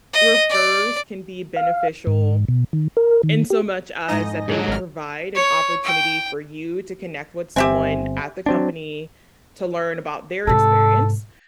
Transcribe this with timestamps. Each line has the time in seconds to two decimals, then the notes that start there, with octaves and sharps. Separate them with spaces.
0.13 D#5
0.50 D5
1.56 F5
2.07 G#2
2.48 B2
2.73 D#3
2.97 A#4
3.23 D#3
3.50 G4
4.08 F2 G#2 D#4 D#5 G#5 A#6
4.48 G#2 D3 F#3 F4 G#4
4.68 G#1 E4 D5 F6
5.35 C#5
5.84 G5
7.56 G1 C4 G4 E5 G#5
8.46 F#3 C4 D4
10.47 G#2 C3 A4